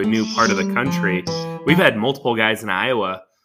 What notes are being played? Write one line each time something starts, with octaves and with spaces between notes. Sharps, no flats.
A3
G3
F3
E3
F3